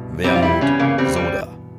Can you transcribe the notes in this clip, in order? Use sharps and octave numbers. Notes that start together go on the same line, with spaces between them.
G3 C4
F4
G3 E4
C#3 C#4
C#3 A#3
G3 C4
G3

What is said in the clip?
Wermut, Soda.